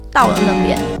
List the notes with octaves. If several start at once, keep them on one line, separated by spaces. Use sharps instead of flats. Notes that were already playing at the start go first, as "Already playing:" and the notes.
D#3 F#3 G#3
F3 F#3 D4 F#4 G#4 A4
C3 A#3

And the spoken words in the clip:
到了那边，